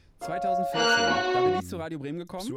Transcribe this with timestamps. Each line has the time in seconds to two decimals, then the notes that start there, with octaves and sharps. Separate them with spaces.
0.21 C#5 F5
0.74 A#3 F#6
1.09 F#4